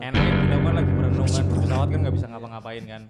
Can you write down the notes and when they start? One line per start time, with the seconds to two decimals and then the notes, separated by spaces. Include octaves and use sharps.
0.14 F#1 E2 G2